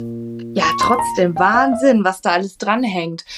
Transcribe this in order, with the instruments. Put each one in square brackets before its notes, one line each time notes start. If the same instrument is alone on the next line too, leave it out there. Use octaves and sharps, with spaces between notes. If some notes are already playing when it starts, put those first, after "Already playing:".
Already playing: [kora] A#2
[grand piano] C#6
C6
A#5
G5
F5
E5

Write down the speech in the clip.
Ja, trotzdem Wahnsinn, was da alles dranhängt.